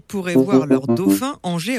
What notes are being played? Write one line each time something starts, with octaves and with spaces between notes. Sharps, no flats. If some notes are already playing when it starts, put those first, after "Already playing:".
C3
C3
C3
A#2
G2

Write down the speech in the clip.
pourraient voir leur dauphin Angers